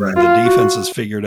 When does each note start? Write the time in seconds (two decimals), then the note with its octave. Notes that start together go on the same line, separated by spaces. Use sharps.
0.16 F4
0.45 F#4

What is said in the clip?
Right. the defense has figured